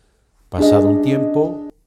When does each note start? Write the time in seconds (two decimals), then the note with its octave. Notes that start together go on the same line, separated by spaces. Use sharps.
0.58 D4 G#4 D#5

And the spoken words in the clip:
Pasado un tiempo,